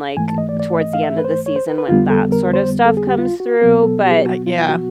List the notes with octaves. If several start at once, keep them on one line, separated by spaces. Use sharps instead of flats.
G#2 E3 A3 G#5
A5
D#5
D5
D5
D#5
F5
E5
B4
C5
C#5
C5
B4
B4
F2 D3 G3 B3 F4
A4
A#4
C5
A4
G#4
G4
F4
F#4
B2 F#3 B3 A#4
A4
G4
G#4
G4
F#4
F4
F#4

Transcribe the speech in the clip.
like towards the end of the season when that sort of stuff comes through. But Uh, yeah.